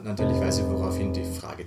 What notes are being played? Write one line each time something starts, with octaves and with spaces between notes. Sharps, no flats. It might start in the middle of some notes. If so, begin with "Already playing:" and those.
F1